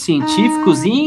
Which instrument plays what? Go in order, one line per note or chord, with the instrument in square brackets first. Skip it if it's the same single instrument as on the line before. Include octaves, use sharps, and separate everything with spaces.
[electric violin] D#4